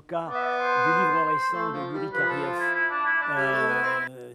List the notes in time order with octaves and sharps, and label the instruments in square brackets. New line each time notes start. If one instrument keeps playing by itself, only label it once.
[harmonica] B3 [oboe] D5
[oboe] E5
D5
C5
[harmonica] A3
F3
G3
[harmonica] F3 [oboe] B4
[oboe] A4
F4
E4
E4
D4
E4
D4
[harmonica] G3 [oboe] E4
[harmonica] A3
B3
C4